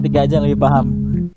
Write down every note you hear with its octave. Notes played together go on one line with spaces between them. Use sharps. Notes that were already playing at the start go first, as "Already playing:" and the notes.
Already playing: C#3 G#3
F1
F1 G#3
C#3
A#3
F1 G#3
F1
F3